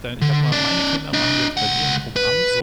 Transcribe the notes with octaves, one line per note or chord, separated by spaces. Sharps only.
D3
C#4 D5
D4 D#5
C#2 F#5
B4